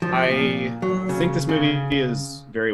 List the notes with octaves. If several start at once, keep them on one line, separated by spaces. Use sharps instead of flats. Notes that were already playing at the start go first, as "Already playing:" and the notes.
F3
A#2
F#3
C#3
C#3